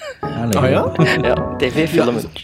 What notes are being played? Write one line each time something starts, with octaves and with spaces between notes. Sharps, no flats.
E2 D3 A3 C#4 G#4
F#2 C#3 E3 F#4
E4
E2 C#3 G#3 B3 F#4
F#4
A4
F#2 D3 G#3 B3 C#5
D2 D3 G#3 C#4